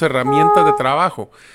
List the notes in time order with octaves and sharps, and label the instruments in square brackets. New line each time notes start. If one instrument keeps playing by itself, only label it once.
[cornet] G#4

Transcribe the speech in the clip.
herramientas de trabajo,